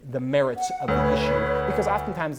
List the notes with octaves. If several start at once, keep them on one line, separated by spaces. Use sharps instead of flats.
F#5
D2 B4 C#5